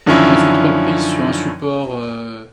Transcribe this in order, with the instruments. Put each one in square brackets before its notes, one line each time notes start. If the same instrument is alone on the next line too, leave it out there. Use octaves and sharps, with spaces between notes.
[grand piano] F#2 D3 D#3 F3 C#4 E4